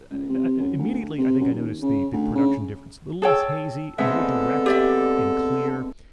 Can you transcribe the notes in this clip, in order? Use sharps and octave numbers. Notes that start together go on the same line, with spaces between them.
C#2
C3
F#2
D2
C3
F#2
D#2
C#3
D2
C#3
G#4 C#5 G5 A5 E6
D3 G#3 B3 C4 A4 E5
G4 D5 E5